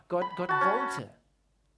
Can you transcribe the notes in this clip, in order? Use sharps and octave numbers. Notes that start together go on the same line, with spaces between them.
B5
F#4 A5
C#4